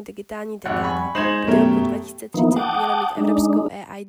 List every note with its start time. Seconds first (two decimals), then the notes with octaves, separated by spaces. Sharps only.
0.66 G#1 F2 G3 F#5
0.84 G#5 B5 C#6
1.15 G#3 D#4 C5 G#6 E7 F#7
1.47 F#2 B2 A3 G4 A#4 C#5
2.34 E3 F3 A#3 B3 D#4
2.56 F#5 G5 A5 D6 D#6
3.17 G#3 D4 D#4